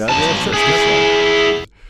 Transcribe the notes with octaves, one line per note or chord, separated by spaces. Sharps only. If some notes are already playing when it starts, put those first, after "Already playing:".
B1 A5
E4 G#4